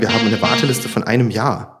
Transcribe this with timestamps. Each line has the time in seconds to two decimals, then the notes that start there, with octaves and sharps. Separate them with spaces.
0.09 A#3
0.45 A#3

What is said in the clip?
Wir haben eine Warteliste von einem Jahr.